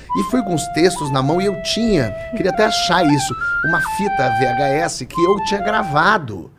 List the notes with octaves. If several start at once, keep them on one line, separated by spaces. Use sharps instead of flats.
B5
C6
E5
F5
B5
A5
G5
F5
E5
G5
F5
F5
A5
G5
E6
F6
G6
A5
G5
C6
A5
F5
G5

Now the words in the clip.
e fui com os textos na mão e eu tinha, queria até achar isso, uma fita VHS que eu tinha gravado.